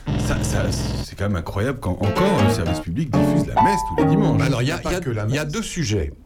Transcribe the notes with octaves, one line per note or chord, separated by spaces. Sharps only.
B1 G#2 D3
F3 A3
D3 F#3 A3
G#2 A#3 C#4
E2
D#2 F5
C#3 F#3 A3 D4
F#5 A5 B5
D#3 C#4 D#4 A#4